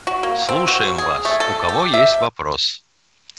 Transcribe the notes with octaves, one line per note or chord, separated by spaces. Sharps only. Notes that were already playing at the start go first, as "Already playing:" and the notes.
F#4
A#3
C4
F#4
G#4
A3
A4
G4
E5